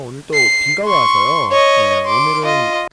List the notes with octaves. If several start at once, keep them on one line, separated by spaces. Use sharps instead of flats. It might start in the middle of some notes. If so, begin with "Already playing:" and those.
C7
C6 C#6
C#5 D#5
C6 D6
F4 D#5